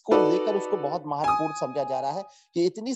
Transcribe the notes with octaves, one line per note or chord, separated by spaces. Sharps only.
D#4 F#4 A4 B4 D5
G#5 D#6